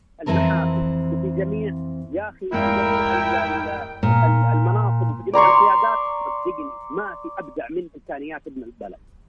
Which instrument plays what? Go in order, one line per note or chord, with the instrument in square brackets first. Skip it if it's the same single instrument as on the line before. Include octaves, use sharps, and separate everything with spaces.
[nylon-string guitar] F2 B2 E3 C4 A#4 A5
[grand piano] F1 G#2 F5 [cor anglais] E4 [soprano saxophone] A#4 [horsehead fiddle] G5
[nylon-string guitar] A#2
[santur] D5 A#5 C6 C#6